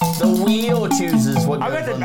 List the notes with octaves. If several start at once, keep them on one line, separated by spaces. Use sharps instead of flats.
E3 A5
A3
A3
E3
C#4 G5
A3
E3 G5